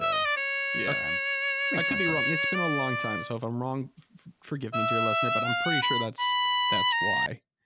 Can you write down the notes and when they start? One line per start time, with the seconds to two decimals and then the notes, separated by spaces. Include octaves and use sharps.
0.01 E5
0.13 D#5
0.25 D5
0.37 C#5
2.55 D5
4.74 E5
5.47 F5
5.65 F#5
5.83 B5
6.19 B5
6.92 A#5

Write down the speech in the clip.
Gotcha. Yeah. Okay. I could be more wrong. It's been a long time, so if I'm wrong, f- forgive me, dear listener. But I'm pretty sure that's that's why.